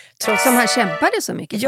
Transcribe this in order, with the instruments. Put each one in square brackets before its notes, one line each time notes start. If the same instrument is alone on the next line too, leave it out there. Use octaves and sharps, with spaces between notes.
[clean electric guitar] A3 A#4 [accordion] D5 E5 [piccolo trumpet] F#5